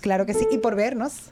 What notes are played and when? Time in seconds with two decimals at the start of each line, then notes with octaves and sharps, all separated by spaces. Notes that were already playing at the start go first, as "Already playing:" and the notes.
0.34 A4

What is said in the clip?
claro que sí, y por vernos.